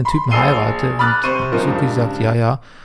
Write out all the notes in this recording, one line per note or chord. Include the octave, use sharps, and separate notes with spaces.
B5 C6
A#1 G#4 E6 C7 D#7 G7
B5 D6 D#6 F6 F#6 A6
C3 C5 C#6 D#7
C#3 F3 D#4 A#4
C#2 G2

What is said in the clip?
den Typen heirate? Und äh, Suki sagt, ja, ja.